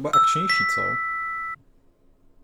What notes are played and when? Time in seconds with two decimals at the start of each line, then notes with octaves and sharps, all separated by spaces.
0.13 E6
0.50 B6